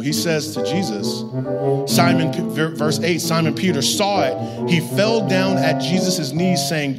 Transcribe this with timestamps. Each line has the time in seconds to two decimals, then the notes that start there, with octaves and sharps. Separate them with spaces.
0.10 G#2 A3
0.41 G#2
0.55 D4 G4 B4
0.70 A2
1.00 B2 A3
1.30 C3
1.45 D4 G4 B4
1.60 C#3
1.89 A2 C3
2.35 E3 A3
2.79 A2 C#3
3.09 A#2
3.24 E3 A3
3.39 A#2
3.68 A2 A#3
3.91 G#2
4.13 G#2 D4 G4 B4 E5
4.36 A#2
4.57 B2 A#3
4.88 C3
5.02 D4 G4 B4 E5
5.18 C3
5.47 C#3
5.91 F3 G#3 C#4 F#4
6.37 C#3